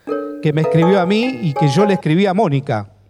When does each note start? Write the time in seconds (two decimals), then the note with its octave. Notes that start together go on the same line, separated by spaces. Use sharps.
0.07 D4 A4 A#4 C#5
0.64 A4 B4 E5 F5 A#5
0.82 D5 G#5 A5 C#6 D#6 E6
1.23 D#4 G5
1.56 G#4 C#5 G#5 E6
1.79 C5 C#5 G#5 C6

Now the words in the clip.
que me escribió a mí y que yo le escribí a Mónica.